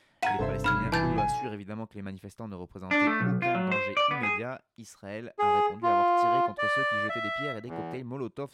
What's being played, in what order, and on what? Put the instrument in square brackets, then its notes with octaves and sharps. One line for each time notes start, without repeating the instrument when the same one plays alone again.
[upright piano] F#5 A#5 G#6 [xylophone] B6 D#7 E7
[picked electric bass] G1 G2 C3 [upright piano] A4 C5 E5
[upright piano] B1 [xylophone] B5 F6 G#6
[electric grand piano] E3 [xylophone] A5 G6 A6
[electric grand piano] G#5
[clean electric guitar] D4
A3
B1
F4
F#3
C5
D5
B3
G#4
[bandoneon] G#4
F4
D5
E5
E2